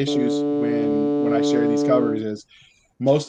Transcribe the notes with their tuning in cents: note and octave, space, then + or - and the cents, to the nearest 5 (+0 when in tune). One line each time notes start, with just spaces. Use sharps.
D3 -15